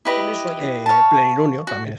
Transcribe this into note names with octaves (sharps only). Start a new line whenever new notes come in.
E4 G4 B4 D#5
C#5 F5 A5
F#4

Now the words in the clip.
De Luis Rollo. Eh, plenilunio también.